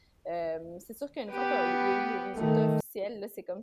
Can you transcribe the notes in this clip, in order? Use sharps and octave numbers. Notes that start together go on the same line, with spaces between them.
B3 G4 B4
D#3 A3